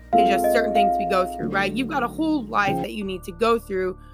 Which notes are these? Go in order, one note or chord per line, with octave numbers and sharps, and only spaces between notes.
G#3 C4 F4 A4 F5
D#5
F5
D3 F#3 A3
C#3 F3 G5